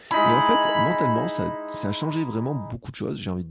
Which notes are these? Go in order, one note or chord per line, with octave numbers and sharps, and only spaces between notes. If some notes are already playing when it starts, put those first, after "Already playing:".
G#3 D#4 E4 B5